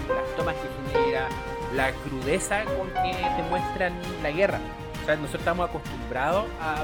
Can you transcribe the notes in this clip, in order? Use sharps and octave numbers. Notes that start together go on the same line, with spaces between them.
C5
C5
A#4
C#5
F#5
G#5
G#5